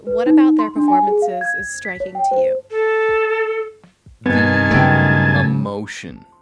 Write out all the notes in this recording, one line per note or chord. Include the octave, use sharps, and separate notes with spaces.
B4
D#4
C6
D4
G#5
G#4
F5
G#6
B6
C#5
G5
C5
A4
G2 D#3 B3 G#5 A5
C#3 F#3 A3 B3 G5